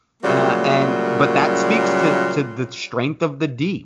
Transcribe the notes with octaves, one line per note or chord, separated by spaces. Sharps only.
A#2 C#3 F#3 G3 A3 A#3